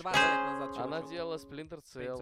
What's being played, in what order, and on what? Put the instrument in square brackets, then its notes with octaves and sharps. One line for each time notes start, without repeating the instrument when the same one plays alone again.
[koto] C#4 G#4 C5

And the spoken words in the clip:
20 она, лет назад, она чувачок. делала Splinter Prince Cell.